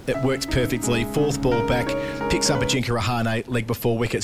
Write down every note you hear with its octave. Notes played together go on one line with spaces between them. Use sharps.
C#3 E5
D#4
G#3
C#3
C#3 A#4
D#4 C#5
G#3 A#4
C#5
C#3 B4